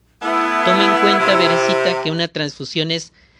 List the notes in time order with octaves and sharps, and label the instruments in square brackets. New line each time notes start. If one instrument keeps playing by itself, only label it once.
[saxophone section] A3 B3 [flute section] E4 E6
[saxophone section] C3